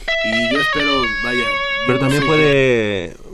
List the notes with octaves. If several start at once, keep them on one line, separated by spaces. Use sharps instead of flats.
E5
E5
D5
D#5
C#5
D5
C#5
C5
C#5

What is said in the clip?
Y yo espero, vaya. yo Pero no también puede,